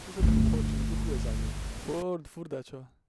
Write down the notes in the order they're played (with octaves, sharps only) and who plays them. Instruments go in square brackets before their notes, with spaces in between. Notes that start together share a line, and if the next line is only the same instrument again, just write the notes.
[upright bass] G1 D2